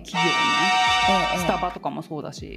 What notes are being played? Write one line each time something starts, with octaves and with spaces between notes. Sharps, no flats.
F#5 A#5 D6 E6 G6